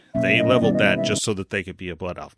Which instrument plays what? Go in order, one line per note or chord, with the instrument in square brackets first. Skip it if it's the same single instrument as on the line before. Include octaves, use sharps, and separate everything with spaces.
[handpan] B2 F#3 A#3 C#4 [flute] E5
[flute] D#5
[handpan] D#3 G3 B3 E4 [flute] D5
[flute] D#5
D#5
E5